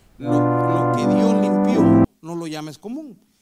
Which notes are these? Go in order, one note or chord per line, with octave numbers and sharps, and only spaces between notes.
B2 B3 D4 F4
G3 B3 D4
A2 F3 C4 E4 G4